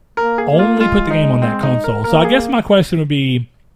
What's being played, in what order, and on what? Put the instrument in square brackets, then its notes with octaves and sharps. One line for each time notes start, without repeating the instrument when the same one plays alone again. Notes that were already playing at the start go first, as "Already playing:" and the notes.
[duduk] A#3 [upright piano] A#4
[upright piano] G#4
[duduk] A#3
[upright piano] F4
[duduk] G#3 [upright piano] F4
[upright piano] D#4
C4
D#4
A#4
[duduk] A#3 [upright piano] A#4
[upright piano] G#4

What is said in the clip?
only put the game on that console. So I guess my question would be: